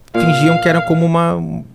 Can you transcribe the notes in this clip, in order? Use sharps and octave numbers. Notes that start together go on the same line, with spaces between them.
A#2 F5